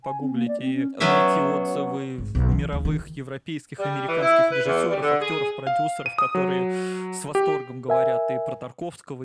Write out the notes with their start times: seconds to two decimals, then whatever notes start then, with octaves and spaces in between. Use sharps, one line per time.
0.04 G#5
0.21 C4
0.34 A#3
0.48 D5
0.61 C4
0.74 C#4
1.00 F#3 B3 C#4 F#4 E5
2.18 G#1
2.35 B1
2.52 E3
2.73 D#2
2.85 D#3
3.79 G3
4.08 E3
4.22 E4
4.51 B4
4.66 E2
4.89 G3
5.02 D3
5.21 G#4
5.67 F5
6.06 D#7
6.18 D#6
6.35 F#3
7.35 G4
7.89 A#4 E5 G#5